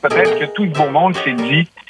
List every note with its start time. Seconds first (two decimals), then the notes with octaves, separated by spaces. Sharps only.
0.10 B2 A3 D#4 G4 G#4 A#4
0.25 G#4 F#5 G5 A#5
0.74 F4 G4 A#4 C5 E5
1.14 F#4 G4 C#5 D#5
1.38 G3 A#4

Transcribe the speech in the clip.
Peut-être que tout le beau monde s'est dit